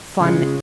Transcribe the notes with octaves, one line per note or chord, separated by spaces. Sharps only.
C#3 G#3 C#4 F4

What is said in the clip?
van